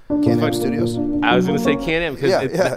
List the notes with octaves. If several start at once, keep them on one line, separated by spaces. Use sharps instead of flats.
D4
A#2
A#3
A#3
A#2
D4
D4
F#3
A#3
C#4